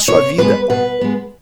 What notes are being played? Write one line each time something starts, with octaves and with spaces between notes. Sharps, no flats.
B2 C#5
G#3 B3 B4
B2 B4
G#3 B3